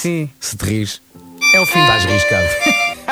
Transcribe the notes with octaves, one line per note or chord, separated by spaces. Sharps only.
D6
F4
D5
F5 D6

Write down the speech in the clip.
Sim. Se te ris, É o fim. estás riscado.